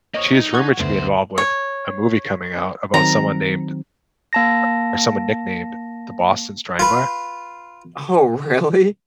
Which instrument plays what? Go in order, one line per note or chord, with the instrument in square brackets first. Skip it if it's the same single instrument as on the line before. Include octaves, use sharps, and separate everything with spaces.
[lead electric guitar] A#3 C#5 [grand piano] C5 F7 [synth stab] D#5
[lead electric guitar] D#4
[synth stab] F#5 G#6 [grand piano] C#6
[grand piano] D2 D3 B3 [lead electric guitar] B2 C5
[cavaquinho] C#5
[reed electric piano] D#3 F#3 C4 [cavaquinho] A#5
[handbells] A#3 A5 A#6
[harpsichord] F4 B4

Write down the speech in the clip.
She is rumored to be involved with a movie coming out about someone named or someone nicknamed the Boston Strangler. Oh really?